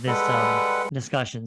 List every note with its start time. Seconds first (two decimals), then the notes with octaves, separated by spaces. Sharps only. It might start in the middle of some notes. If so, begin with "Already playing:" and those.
0.07 G3 G#3 A4 B4 F#5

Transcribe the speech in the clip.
this um discussion,